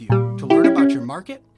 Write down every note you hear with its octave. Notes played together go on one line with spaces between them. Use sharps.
A#2 G3
E4 G4
C#4 E4
C#4